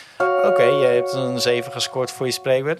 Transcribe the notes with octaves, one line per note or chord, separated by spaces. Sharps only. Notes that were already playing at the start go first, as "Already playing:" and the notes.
F#4 C#5 F5